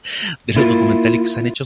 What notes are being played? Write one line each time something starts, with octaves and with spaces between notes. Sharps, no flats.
A#3 E4 F4